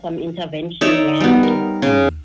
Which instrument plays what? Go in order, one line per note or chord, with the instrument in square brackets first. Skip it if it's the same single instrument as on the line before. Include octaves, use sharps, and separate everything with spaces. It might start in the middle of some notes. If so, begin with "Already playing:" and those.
[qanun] D#4 C#5 D5 E5
G3 B3
A#4
C#3